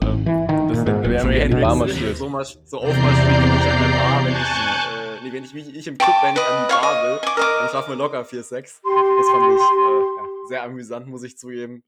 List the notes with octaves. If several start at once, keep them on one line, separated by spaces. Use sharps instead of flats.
G#1
E3
D#3
A#2
G#2
D1
A1
B2
D#2
E2 C3 D5 A#5 G6 C7
G#5 A5 C#6 F#6 G6 A6
G5 A5 C#6 D6
B4 D#5
C#5 F5 C#6
D#5
G#5 D6
A#4 D#5 D6
G4 C6